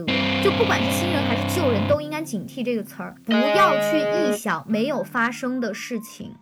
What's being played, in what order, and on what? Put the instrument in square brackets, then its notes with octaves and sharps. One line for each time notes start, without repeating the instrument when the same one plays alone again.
[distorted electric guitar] G2 C4
[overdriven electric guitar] G#4 D#5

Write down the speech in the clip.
得，就不管是新人还是旧人，都应该警惕这个词儿，不要去臆想没有发生的事情。